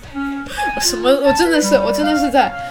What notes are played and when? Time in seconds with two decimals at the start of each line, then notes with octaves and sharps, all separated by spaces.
0.14 C#4
0.56 G#5
0.83 F4
1.24 A5
1.45 B4
1.62 G3
2.04 F5
2.38 F5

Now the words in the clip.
什么我真的是我真的是在